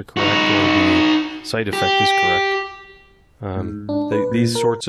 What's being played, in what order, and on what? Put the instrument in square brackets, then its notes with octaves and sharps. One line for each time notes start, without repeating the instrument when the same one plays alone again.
[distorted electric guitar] D#4 F#4
G4
[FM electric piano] G#2
D4
B4
A#2
A#4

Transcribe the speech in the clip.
are correct or the side effect is correct. Um, the, these sorts